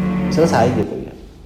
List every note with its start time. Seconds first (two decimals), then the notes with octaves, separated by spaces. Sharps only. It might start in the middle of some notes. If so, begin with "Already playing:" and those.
Already playing: D#2 D3 F3 F#3
0.42 G2 D3 F3